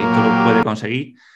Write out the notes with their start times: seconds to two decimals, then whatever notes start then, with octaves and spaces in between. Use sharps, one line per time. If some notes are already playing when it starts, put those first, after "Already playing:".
Already playing: A#2 F#3 A#3
0.13 G4
0.33 G4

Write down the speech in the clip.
Y esto lo puede conseguir,